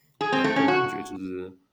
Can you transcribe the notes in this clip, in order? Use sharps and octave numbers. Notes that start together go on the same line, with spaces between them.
G#4
C4
A3
C#4
F#4